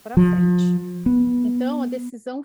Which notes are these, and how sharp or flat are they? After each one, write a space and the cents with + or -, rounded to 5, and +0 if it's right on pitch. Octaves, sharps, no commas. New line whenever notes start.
F3 +30
B3 -15